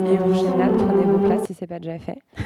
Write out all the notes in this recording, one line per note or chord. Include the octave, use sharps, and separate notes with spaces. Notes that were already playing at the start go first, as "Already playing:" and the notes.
Already playing: F#3
C4
B3
A3
G3
A3